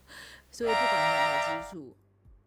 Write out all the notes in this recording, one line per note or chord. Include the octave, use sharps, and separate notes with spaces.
D5 E5 F5 G5 A#5